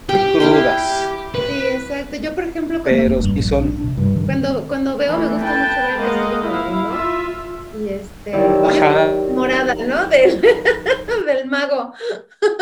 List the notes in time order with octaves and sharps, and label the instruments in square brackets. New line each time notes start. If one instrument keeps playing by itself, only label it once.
[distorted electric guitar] G4 [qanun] G5
[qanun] E4 F5 G5
[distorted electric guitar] B4
[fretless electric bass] A#3
F1
G2
A#1
D4
C3
G2
D#3
[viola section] E3 A3
B4 G5 A5
G#3 A#3 D#5 F5 F#5
E4 F5
F4 E5
[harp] D#3 F#3 E4 G4 D5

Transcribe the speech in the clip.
crudas. Sí, exacto. Yo, por ejemplo, cuando, pero sí son. Cuando, cuando veo, me gusta mucho ver el Castillo Vagabundo y este. Ajá. Morada, ¿no? Del, del mago.